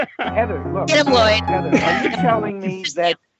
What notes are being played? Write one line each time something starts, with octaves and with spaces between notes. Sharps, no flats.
F2 F#5
C#3 F3
F2 G#5
C#3 F3 G#5
G#5
E2 G5
F#5
C3 E3 G3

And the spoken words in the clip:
Heather, look. Get him, Neil, Lloyd. Heather, are you telling me that